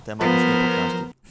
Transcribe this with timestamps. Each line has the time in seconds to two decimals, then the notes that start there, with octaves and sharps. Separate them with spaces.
0.21 F3 B3 A#4 C5